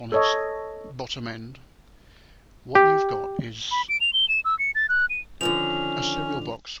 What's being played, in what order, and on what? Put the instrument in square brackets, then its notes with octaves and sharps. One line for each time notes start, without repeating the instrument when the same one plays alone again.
[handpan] A4 C#5 D#5
[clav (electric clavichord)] G4
[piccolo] B5
D7
F7
G7
E7
E6
C#7
A6
F#6
D#7
[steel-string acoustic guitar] D3 D#3 F3 [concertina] C#4 [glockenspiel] F7